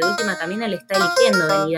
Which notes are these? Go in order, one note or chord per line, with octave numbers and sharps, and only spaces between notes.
F4
D#4
G4
F4
C5
A#4
G3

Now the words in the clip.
de última también él está eligiendo venir